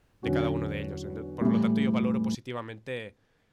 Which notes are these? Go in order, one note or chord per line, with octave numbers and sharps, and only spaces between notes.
E2 D3 F#3 C#4 F#4
A2 E3 G3